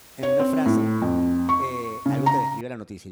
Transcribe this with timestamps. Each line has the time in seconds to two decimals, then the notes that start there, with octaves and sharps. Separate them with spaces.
0.23 C#5
0.39 C4
0.66 A2
1.02 F2
1.49 C#6
2.06 C#3
2.26 A#5